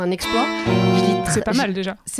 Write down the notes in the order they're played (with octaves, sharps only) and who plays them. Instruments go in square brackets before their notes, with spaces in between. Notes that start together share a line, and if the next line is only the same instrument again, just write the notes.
[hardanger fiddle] A3 E4
[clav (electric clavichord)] A#2 A#5 [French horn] F#3 [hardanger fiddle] F4 G5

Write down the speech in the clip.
un exploit. Je lis. C'est pas mal déjà.